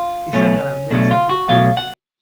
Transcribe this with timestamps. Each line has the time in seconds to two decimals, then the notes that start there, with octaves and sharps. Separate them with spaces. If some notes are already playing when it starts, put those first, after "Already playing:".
Already playing: F4
0.33 B1 B2 F#3 A3 C#4
0.90 B1 B2 F#3 A3 D4
1.11 F4
1.30 F#4
1.49 B1 B2 F#3 A3 F5
1.77 F#5